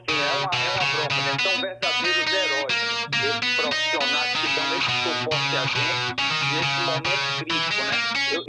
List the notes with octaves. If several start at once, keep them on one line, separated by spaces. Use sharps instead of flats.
C#3
B2
C#3
C#3
B3
B3
D#4
D#4
A#3
A#3
B3
D#4
B3
D#3
C#3
B2
C#3
B2
C#3
D#3
C#3
C#3
C#3
E3
G#3
A#3
C#4